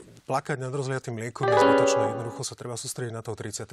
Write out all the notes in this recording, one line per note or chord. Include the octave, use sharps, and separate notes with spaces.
C#4 G4 G#4 B4 D5